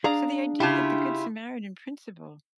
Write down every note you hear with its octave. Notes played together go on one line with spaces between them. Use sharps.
D4 G#4 D5 F5 A#5
C#3 E4 F4 G4 A5